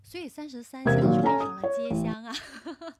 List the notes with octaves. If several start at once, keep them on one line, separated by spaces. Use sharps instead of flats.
E1 C3 G4 A#4 F5 G#6
A#2 D#3 F#3 F4
C#4 A4 G#5 A#5
D#6
C#5
A1